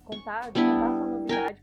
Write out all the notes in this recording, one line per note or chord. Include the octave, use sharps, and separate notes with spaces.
C#6
G3 B3 D4 E4
A#4 G5 G#5